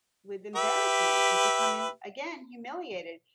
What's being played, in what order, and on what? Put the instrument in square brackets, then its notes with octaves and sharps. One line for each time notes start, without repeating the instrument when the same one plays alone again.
[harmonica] G4 B4 E5